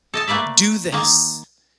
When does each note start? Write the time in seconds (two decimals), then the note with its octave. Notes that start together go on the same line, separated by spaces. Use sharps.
0.14 A4 D#5 A5
0.28 A3 A#3 B4 D5 E5
0.92 D#3 A#3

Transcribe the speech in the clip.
do this